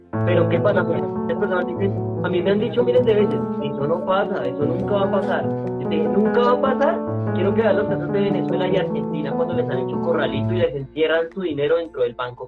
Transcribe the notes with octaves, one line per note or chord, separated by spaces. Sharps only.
A2
E3
B2
A3
F#3
A3
F#3
B3
A2
F#3
E3
G#3
B2
F#3
B2
A3
G#3
D4
A3
D4
F#3
C#4
B2
F#3
G#3
B3
B2
F#3
G#3
B3
G#3
D4
A3
D4
A2
G#3
A3
D4
D3
G#3
D3
F#3
E3
A3
E3
B3
B2
F#3
A3
E4
A2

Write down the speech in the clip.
Pero ¿qué pasa? Muchas personas dicen, a mí me han dicho miles de veces, eso no pasa, eso nunca va a pasar. nunca va a pasar. Quiero que vean los casos de Venezuela y Argentina cuando les han hecho corralito y les encierran su dinero dentro del banco.